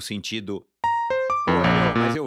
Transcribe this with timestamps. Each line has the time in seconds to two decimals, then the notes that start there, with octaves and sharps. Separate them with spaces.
0.84 A#5
1.10 C5
1.30 D6
1.48 F2
1.64 A#1
1.95 A#2